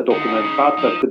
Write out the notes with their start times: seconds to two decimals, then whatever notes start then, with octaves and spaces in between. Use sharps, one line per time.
0.11 D3 D#4
0.28 C#3
0.44 C#3
0.79 F3